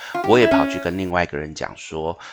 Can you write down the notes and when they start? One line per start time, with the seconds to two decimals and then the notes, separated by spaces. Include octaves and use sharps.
0.14 F4
0.24 G4
0.33 D#4
0.42 E4
0.51 C#4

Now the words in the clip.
我也跑去跟另外一个人讲说，